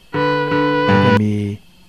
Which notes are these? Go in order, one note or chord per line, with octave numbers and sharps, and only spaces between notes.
D3 B4
D3 B4
G2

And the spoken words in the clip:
มันก็จะมี